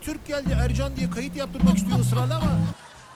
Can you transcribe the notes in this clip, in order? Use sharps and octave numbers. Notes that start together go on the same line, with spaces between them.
C2
F3
F#3 G#3
B2
G#2 E3